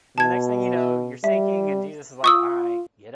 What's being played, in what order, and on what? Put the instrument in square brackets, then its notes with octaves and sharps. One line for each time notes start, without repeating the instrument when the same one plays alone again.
[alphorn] B2 [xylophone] A5 G#6
[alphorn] G3 [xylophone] E5
[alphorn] F4 [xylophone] C#6 D#6 E6